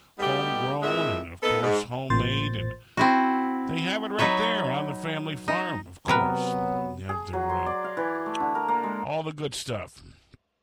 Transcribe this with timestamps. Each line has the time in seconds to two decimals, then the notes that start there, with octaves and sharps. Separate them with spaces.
0.18 B2 G3 A3 B3 D#4 G4
0.82 F2 A2 D#3 G#3 E5
1.42 A#3 B3 D#4 A4
1.62 G#2
2.10 A1 A#2 C5 A6
2.97 C4 E4 F#4
4.19 F#3 D#4 B4 C#5 E5
5.48 D#4
6.08 C3 F#3 B3 A#4 B4
7.09 G#4
7.33 F#3
7.49 C6
7.66 D5
7.84 F5
7.97 E3
8.26 A3
8.40 D3
8.55 A#4
8.68 A#3
8.83 G#3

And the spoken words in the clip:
homegrown and, of course, homemade, and they have it right there on the family farm, of course. You have their uh, all the good stuff.